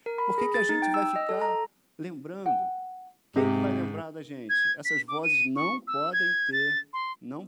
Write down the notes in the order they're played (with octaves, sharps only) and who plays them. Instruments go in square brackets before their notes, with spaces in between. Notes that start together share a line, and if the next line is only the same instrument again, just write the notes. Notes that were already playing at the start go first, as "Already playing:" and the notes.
[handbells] A#4
B5
G#4
A6
D#4
G5
E6
D#5
A4
A#5
[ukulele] F#5 G5
[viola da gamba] G#2 [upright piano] C3 [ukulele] G4 G#4 D#5
[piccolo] G#6
B6
D6
D#7
C#6
E6
G#6
A6
C6